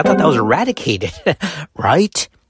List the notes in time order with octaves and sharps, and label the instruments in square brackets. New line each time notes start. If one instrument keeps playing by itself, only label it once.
[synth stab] G3 G#3 B3 C4 C5 F#5